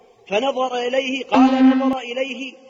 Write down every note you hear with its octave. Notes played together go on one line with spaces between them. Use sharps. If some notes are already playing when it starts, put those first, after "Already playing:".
C4